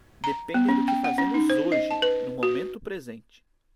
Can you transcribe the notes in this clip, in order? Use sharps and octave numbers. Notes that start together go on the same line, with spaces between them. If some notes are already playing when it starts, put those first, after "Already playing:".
A#5
B3
C#4
G5
F#5
C#4
D#4
C5
D#5
A5
B4
F#4